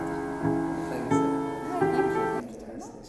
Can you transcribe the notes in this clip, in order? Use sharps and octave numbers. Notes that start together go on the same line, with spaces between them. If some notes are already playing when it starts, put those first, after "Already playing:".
Already playing: C#2 C#3 E3
C#2 C#3 E3
C#2 C#3 E3 A4
C#2 C#3 E3 G4
G4
A4